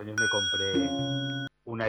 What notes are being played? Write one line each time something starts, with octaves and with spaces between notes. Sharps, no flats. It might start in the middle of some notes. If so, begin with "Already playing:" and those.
F#6
C4 C#4 F4
C3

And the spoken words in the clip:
años me compré una